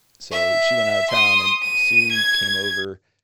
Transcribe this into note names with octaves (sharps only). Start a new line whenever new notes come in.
E5
C6 D#6
D#7
G#6